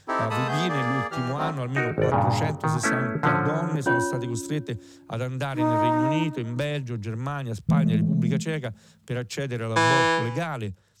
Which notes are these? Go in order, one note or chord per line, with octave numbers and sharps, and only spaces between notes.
C4 D#4 E4 G4 A4
G#3 A#3 A4 A5 B5 D#6
A3 B3 G#4 G6
A#3 G#4 D5
E3 G4 F6
D3 F#3 A3 C4
D#4 F#4 A#4
G#1 D5
G2 A#2 C#3
D#3
A3 B3 C#4 E4
D3 F3 C#4
C#4 F4 C#5
D#4
E3 G#3 A3
E3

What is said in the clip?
AVB nell'ultimo anno almeno 460 donne sono state costrette ad andare nel Regno Unito, in Belgio, Germania, Spagna, Repubblica Ceca per accedere all'aborto legale.